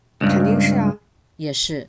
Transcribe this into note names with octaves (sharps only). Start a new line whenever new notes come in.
C#2 G2